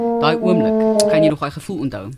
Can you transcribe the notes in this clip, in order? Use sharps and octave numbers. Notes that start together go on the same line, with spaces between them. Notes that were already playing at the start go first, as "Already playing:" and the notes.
Already playing: A#3
A3
G#3